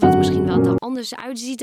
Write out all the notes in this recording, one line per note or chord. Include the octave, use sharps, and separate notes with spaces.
G#1 F#2 D3 F#3 F#4 F#5
A#2 F#3 A#3 C#4